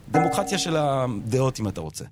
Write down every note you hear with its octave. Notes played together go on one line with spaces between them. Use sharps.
C#4 A#4 D5 D#5 F#5 E6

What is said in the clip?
דמוקרטיה של הדעות, אם אתה רוצה.